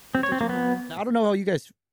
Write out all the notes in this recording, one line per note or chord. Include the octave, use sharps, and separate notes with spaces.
C4
C#5
C4
A#3
B3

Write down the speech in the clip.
You did your homework. Now I don't know how you guys,